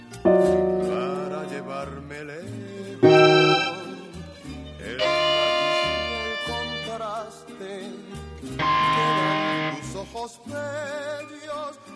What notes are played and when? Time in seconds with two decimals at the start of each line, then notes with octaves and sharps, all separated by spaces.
0.25 F#3 F4 D5 D#5
3.03 D#3 D#4 F#4 G5 E6
5.00 F4 D5 D#5
8.60 D#3 C6